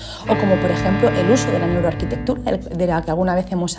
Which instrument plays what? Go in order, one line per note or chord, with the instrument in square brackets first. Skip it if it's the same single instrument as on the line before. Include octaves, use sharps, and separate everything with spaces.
[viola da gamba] A2 D3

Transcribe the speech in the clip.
O como por ejemplo el uso de la neuroarquitectura, de la que alguna vez hemos